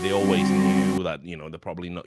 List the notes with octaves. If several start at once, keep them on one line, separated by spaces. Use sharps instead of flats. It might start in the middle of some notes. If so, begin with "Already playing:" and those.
Already playing: F#4
D3 G3 C4